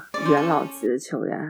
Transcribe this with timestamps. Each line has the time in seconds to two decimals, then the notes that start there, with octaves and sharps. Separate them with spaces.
0.14 C#4 D5
0.25 C5
0.37 A4